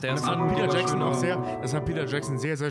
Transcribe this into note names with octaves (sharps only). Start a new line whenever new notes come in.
B2 C6
B2 D6
F#3 B5
F#3 C6
B2 D6
B2 D6
F#3 C6
F#3 D5
A2 F#5
A2 E5
G3
G3 D5
A2 E5
A2
G3 C6